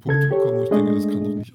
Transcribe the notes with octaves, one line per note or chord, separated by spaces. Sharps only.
C#3 A4 G#6
G4 A4 C#5
G#3 A3 D4 G#4 D#5